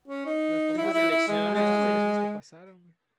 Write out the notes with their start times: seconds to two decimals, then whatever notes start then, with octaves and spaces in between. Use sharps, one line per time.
0.08 C#4
0.26 D#4
0.78 E4
0.94 E4
1.11 E4
1.28 G#3
1.55 G#3